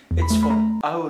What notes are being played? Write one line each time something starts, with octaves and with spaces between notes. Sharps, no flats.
E2
B5
A3
B5
A3 A#5